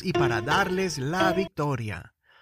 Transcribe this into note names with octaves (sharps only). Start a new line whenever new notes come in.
F4
A4
E4